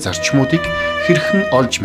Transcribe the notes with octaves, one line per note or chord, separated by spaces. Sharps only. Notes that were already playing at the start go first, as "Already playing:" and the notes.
D#5
D5
D#5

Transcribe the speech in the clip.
зарчмуудыг хэрхэн олж